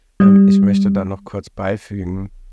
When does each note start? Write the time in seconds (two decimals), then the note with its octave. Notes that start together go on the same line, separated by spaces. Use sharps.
0.20 G3